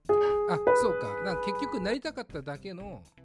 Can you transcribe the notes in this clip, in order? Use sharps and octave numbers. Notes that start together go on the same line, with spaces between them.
G#4
B4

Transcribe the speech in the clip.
あ、そうか。なんか結局なりたかっただけの、